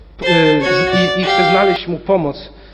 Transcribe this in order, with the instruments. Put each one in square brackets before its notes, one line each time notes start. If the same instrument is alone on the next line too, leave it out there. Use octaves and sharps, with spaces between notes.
[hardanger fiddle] C5 A5
F#4 C#5
D5
G4 F5